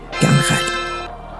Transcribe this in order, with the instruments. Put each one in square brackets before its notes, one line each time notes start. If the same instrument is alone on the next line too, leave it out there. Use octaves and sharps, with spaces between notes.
[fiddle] F4 E6 [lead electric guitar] C5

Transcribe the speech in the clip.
كان غالي.